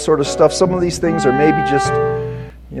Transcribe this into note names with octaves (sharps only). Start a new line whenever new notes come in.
B2 C#4 F#5
D1 D#3 C4
G#3 A3 G4
B2 D#3 F3 A3 C4 D5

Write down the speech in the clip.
sort of stuff. Some of these things are maybe just, you